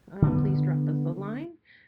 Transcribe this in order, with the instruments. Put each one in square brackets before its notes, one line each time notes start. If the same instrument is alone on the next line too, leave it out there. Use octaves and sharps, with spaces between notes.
[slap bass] D3 B3